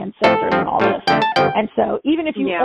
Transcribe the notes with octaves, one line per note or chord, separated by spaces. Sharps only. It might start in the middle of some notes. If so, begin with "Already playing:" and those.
A2 F3 A3 C4 F4 A4
G2 F3 C4
A2 G3 F4
F2 D3 A3 G5
A5
G1 F2 F3 G5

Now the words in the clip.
ancestors and all this. And so even if you Yeah.